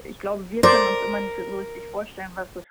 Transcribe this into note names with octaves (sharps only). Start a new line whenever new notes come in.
A#4 C5 D5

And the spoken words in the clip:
ich glaube, wir können uns immer nicht so richtig vorstellen, was das